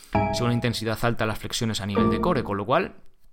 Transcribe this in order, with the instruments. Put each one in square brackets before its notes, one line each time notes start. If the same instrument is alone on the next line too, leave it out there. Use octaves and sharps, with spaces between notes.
[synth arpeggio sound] C2 G#2 E5 G#5 A#5 D7
A#1 A3 A#4 D6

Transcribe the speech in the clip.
sea una intensidad alta las flexiones a nivel de core, con lo cual,